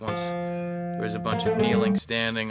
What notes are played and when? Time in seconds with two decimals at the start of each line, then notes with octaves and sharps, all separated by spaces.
0.08 F3
1.32 A#3
1.46 A3
1.59 G#3
1.73 G3